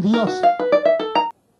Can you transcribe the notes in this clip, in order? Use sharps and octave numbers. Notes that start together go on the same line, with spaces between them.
A#4
F#4
F5
B4
D5
E5
A4
A#5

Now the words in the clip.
Dios.